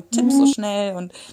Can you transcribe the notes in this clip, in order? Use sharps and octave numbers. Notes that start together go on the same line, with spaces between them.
A#3
B3
C#4